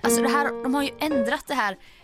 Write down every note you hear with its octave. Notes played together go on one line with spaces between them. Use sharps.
A#3
C#5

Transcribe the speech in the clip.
Alltså det här, de har ju ändrat det här